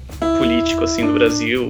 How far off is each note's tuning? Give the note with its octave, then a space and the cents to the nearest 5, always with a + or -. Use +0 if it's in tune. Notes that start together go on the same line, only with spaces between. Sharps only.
E4 +0
D4 +15